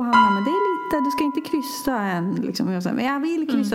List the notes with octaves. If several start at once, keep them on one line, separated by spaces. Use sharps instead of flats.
B5 C6 F6